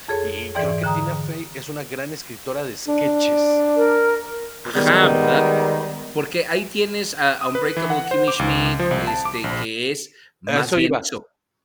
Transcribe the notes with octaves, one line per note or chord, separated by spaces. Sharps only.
F2 G#4 A4 C#5
G#2 E3 G#4 D5 G5 C6
D3 G5 A#5 D#6
D4
A#4
D#3 G3 G#3 B3
D#6
B4
E3
F#5
C5
D6
C#2
F3
C2
A5
D6
A#1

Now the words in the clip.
Y creo que Tina Fey es una gran escritora de sketches. Ajá, ¿verdad? Porque ahí tienes a, Unbreakable Kimmy Schmidt, este, que es más eso iba.